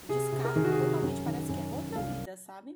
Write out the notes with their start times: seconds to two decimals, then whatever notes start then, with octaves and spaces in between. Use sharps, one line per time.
0.09 C3 G#4
0.32 C3
0.45 A#4
0.56 D#3 G#4
0.64 F#4
0.71 G#4
0.79 C3
1.02 F#2
1.26 D#3
1.49 F#2
1.72 F#2
1.95 C2 F5